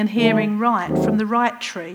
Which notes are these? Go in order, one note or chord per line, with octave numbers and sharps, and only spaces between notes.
D#3 F#3 A3
D#2 D#3 F#3 A3 C4